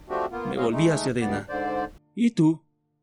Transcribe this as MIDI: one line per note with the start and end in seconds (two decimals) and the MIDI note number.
0.09 0.26 53
0.09 0.26 57
0.09 0.26 60
0.09 0.26 62
0.09 0.26 66
0.09 0.26 67
0.31 0.52 58
0.31 0.52 59
0.31 0.52 65
0.57 0.66 56
0.57 0.66 59
0.57 0.66 60
0.57 0.66 73
0.57 0.66 75
0.57 0.66 77
0.71 1.07 56
0.71 1.07 57
0.71 1.07 63
1.20 1.38 38
1.20 1.38 43
1.20 1.38 59
1.20 1.38 74
1.49 1.85 44
1.49 1.85 50
1.49 1.85 72
1.49 1.85 74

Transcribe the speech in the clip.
Me volví hacia Dena. ¿Y tú?